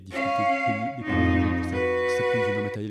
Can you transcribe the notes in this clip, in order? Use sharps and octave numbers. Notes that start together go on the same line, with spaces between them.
C#4 F5
F2 D#4
F#4 B4